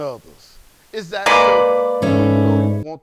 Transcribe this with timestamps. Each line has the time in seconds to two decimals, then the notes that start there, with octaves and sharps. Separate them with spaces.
1.26 G#3 A#3 B4 D5
2.02 G#2 A3 C#4